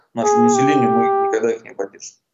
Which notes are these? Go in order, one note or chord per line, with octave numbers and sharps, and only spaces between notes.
G#4
G4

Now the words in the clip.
нашему населению, мы никогда их не поддержим.